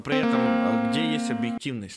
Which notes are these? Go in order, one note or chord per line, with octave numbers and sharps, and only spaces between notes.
C4
A#3
C4
A#3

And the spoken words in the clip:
при этом э, где есть объективность